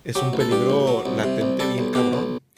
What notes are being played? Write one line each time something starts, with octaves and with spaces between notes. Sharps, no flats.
F#3 G4
A1
A4
G2 G4
A1
F#3
C2
C3
C2
G3 A4
B1
B2 G4
B1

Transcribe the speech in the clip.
Es un peligro latente bien cabrón.